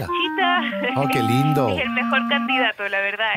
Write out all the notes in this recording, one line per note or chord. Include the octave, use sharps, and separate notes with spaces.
F4
D#4
C4
A#3
G3
C4
C4
A#3
A#3
A#3
A#3
C4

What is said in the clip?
manchita. Oh, qué lindo. es el mejor candidato, la verdad.